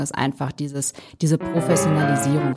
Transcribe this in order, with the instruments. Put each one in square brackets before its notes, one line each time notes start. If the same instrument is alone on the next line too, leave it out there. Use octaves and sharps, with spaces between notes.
[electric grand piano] F#3 E4
C3 D5 D#5
G#1 G3 G#4 C#5
A2 F5 G6
C#4
D3 F4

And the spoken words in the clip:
ist einfach dieses, diese Professionalisierung